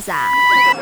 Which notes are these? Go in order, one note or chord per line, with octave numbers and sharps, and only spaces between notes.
B5